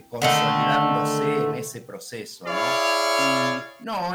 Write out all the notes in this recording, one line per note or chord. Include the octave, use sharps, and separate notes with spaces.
D3 D#3 A3
E4 G#4 C#5 D5 F5